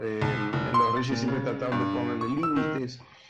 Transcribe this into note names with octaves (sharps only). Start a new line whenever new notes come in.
B1
F1
C6
A6
A#2
C#3
G2
C#6
E6
D#3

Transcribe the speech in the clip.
Eh, los reyes siempre trataron de ponerle límites